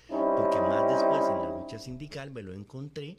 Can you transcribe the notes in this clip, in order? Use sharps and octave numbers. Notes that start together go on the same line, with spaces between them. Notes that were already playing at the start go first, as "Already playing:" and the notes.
G3 C4 C#4 D#4 E4